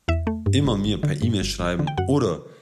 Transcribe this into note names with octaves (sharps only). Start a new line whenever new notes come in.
E2 E5
A3
G2
G1
G1
D3
G2
G1
G1
D3
G5
F#2 F#5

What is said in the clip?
immer mir per E-Mail schreiben oder